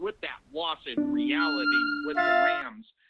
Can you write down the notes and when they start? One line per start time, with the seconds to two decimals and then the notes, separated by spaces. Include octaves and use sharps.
0.97 D4
1.38 F6
2.17 F4 E5 F5 A6